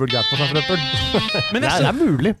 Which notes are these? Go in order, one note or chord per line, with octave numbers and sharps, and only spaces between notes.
A4
E3
C4
A3
D#5